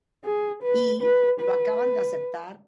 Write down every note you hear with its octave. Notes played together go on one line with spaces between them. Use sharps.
G#4
B4
B4
B4